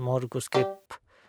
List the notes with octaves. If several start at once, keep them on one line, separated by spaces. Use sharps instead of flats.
G3 G4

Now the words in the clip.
Morkus kaip